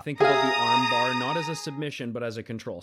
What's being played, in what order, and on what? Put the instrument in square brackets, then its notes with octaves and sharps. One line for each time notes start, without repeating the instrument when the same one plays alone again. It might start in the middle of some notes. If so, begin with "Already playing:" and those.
[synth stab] G4 E5 F5 [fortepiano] G#4 [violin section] A#5 D#6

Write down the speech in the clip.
Think about the arm bar not as a submission, but as a control.